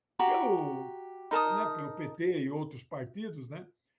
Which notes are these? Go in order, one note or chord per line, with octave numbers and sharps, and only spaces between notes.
F#4 G4 A#5 D6
D#4 A#4 A5 D#6